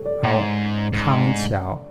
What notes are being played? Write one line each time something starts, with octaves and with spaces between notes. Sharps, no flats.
A#2
G#2
G#2